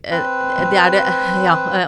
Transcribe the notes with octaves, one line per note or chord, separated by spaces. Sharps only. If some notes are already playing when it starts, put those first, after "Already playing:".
C4 B4